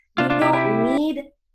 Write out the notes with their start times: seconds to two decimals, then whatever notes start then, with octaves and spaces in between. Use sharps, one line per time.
0.18 C3 D4 F4
0.30 D4 F4
0.42 C3 E4 G4
0.53 E4 G4
0.65 G3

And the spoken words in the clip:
You don't need